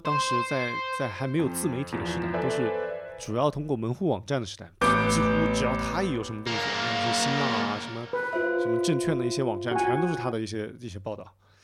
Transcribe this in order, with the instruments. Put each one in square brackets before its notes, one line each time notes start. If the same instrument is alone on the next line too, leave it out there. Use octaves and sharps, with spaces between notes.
[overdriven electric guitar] C5
[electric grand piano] F2
E2 F3
A4 B4 C5 D5 E5 G#5
[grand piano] A1 B3 D6 G6 D7
[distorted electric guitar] C#3 A#3
[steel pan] B4
[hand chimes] F4 C5 E5
[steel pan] F#4 G#5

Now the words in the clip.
当时在在还没有自媒体的时代，都是主要通过门户网站的时代，几几乎只要他一有什么动作，那些新浪啊什么什么证券的一些网站，全都是他的一些一些报道。